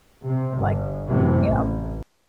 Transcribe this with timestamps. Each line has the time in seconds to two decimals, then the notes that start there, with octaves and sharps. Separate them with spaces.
0.24 C3
0.55 G1
1.08 F#2 A2 C3 E3
1.44 A1